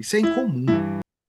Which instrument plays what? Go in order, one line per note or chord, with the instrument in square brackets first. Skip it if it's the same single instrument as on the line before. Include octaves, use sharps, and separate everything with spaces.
[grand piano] E4
G2 E3 E4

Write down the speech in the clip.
Isso é incomum